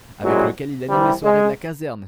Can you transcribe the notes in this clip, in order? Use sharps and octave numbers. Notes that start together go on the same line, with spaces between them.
C2 A#2 F#3 G#3
C2 C3 E3 G3
G#3